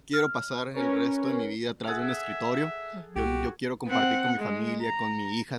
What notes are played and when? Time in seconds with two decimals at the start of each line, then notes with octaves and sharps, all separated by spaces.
0.14 F6
0.74 C#4 A#4 B4 C#5
1.87 G#4 A4 E5 F#5
3.16 C2 F#4 G4
3.87 C4 F#5
4.38 G#3
4.81 A#5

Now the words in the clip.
quiero pasar el resto de mi vida atrás de un escritorio, yo, yo quiero compartir con mi familia, con mi hija,